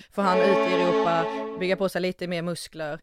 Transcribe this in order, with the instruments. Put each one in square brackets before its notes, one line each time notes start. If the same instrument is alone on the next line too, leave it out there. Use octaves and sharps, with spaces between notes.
[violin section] A3 C#4